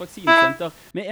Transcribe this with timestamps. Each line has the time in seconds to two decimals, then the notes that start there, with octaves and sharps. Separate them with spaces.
0.27 E4